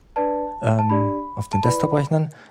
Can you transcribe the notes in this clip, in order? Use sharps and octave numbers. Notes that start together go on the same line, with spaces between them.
D4 B4 D5 A5
A5
D4 G4 D5 B5
A5
E4 B4 D5 B5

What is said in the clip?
ähm, auf den Desktop-Rechnern,